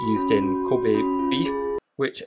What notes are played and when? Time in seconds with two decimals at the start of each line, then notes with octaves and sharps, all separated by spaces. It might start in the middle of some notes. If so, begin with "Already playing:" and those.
Already playing: F#4 B5
0.16 C#4
0.42 F#4
0.68 F#4
0.94 C#4 B5
1.19 F4
1.45 G#4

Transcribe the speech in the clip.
used in Kobe beef, which